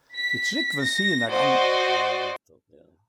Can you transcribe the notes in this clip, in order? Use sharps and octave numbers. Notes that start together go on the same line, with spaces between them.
B6
A#6
F#4 C5 D5 D#5